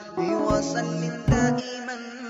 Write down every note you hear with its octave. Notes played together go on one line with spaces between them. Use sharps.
F#4
E4
D4
E3 C#4
C#3
D3 A#3
B3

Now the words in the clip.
وسلم دائما